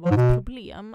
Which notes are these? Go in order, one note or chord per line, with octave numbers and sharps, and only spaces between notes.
F3
G#2
B2